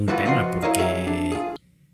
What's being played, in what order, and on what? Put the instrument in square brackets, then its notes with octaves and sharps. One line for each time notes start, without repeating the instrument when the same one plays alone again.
[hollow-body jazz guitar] G2 E3 F#3 F4 F#4 B4
F3 F4 F#4 D#5 F#5 C6
E4 A#4 C#5 D#5 F5
F#3 G#4 E5
D4
F4 G#4